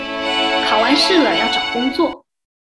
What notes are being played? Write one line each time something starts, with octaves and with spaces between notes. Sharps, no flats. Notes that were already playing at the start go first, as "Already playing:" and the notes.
Already playing: A3 C#4 E4
F#5
F5
F#5